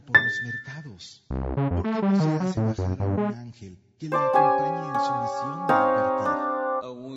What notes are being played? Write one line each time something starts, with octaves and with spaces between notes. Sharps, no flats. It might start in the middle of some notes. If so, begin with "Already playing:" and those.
A6
C2
C#3
F2
A3
G3
D#3
F#3
A2
F#2
G2
G#3
C5 D5 A5
C#4 G4 G#5
C#4
C4 D#4 C#5 F5
D4